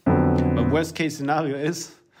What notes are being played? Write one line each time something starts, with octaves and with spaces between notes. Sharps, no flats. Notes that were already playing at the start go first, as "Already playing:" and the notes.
F2 D3 F#3 B3